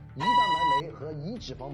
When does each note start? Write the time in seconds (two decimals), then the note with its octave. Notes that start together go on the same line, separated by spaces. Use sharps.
0.23 B5